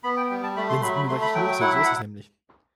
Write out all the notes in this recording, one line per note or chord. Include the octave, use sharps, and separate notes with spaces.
B3 B5
G5
G3 G5
A5
A3 B5
C6
F#3 B5
B5
A3 C6
B5
F#3 G5
G5
E4 F#5
E5
F#5